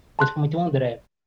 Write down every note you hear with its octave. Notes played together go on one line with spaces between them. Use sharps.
A5 C6 F#6